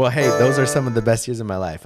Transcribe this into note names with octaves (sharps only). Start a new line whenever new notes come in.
D3 E4 A4 B4 D5